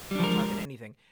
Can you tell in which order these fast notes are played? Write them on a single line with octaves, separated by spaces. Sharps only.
G3 D4 F3 A#4 G#3